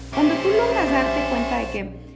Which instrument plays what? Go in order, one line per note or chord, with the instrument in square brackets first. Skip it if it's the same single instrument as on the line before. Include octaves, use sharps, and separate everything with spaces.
[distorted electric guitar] C#4 G4 [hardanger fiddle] C5 A5 [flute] E5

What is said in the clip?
Cuando tú logras darte cuenta de que